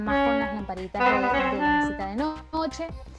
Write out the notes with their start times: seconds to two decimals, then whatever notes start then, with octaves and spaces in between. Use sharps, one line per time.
0.08 C#4
1.00 B3
1.06 C4
1.23 B3
1.34 C#4
1.40 C4
1.56 D4